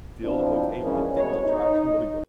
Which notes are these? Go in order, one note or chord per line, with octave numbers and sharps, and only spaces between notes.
B2 F3 F#3 C4 D4 E4
C#3 E3 F3 G#3 A#3 C#4
C2 B2 G#3 C#5
D#4